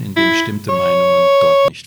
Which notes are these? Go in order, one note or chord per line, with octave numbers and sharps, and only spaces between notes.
E4
C#5